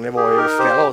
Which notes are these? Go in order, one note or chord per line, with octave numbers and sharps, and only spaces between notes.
G4 G#4
D#4 A#4
G4 C5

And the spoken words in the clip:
nivå i flera år